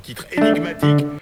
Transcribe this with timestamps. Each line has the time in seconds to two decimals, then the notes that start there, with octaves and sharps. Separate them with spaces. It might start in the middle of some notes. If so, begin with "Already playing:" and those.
0.38 A3 D4
0.83 D3